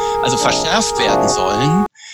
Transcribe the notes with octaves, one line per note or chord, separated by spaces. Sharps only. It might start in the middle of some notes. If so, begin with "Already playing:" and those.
Already playing: G#4 A#4
C3 F3 A#3 D4
G4
C3 F3 A#3 D4 F#4 G#4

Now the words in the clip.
also verschärft werden sollen,